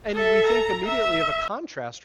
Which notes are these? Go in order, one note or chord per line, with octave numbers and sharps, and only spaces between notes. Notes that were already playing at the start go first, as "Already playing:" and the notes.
A4 E5
A#5
E5